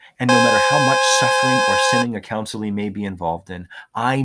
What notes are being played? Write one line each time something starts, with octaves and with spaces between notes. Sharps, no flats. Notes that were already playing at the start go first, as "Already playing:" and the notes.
C5 G#5